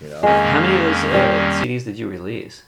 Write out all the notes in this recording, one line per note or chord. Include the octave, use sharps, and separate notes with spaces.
F2 D#3 G#3 A#3 C#4
G3